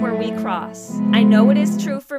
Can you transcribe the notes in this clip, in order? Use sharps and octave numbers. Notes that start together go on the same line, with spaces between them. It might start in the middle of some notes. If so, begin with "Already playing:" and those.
Already playing: A2 F#3 A3
C3 F3 G#3 B3